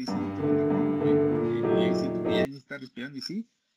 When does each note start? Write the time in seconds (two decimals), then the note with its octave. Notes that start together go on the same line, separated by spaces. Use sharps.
0.08 G2
0.40 D3 A3
0.70 G2
1.00 D3 A3
1.32 A#2
1.63 F#3 A3 D#4 G4
1.93 A#2
2.25 F#3 A3 D#4 G4